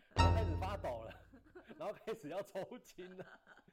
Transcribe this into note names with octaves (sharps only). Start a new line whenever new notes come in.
G#1 F2 A#5 E6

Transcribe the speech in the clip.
然后开始发抖了，然后开始要抽筋了，